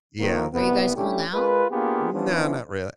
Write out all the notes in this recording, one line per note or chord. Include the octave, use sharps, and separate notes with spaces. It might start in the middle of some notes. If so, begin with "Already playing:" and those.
D3 D#3 F3 A#3
C2 B3
A3 C#4 D4 E4 G4
G#3 F4 A#4 B4
A#3 B3 D4 F4 G4 G#4
E3 F3 B3 C#4 D4 E4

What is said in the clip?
Yeah, Are they're- you guys cool now? No, not really.